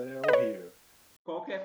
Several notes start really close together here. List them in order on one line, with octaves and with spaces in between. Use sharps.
D#5 B4 C#5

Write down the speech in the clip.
é horrível. Qualquer